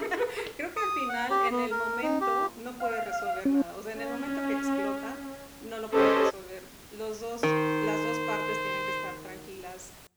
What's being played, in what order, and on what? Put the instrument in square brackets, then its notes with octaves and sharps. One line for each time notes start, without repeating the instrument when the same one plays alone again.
[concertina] D#6
F#5
G4
B3
A#4
D#4
G4
[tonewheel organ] F5
C#4
[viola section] C#4
C#4 G4 A4 B4 C5 D#5
[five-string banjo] D#3 [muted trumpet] C5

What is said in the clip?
Creo que al final, en el momento, no puedes resolver nada. O sea, en el momento que explota, no lo puedes resolver. Los dos, las dos partes tienen que estar tranquilas